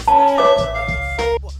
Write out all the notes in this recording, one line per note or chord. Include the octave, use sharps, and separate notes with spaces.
C#4 A5
C#5 E5 D6
F5
A#4